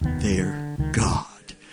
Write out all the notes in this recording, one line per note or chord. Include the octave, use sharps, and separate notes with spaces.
F1 D#2 D#3 B3
D3
C#2 D#3
E1 C#2 G#2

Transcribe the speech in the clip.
their God.